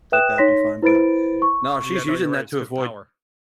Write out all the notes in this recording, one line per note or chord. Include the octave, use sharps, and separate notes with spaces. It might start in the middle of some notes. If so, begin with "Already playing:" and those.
B4 E5 G5 D#6 F#6 E7
D#4 C#5 C6 A#6 B6
E4 B4 C5 B5 A6 D7
C#6